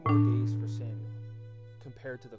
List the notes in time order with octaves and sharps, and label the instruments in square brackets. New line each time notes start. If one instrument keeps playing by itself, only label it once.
[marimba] A2 D4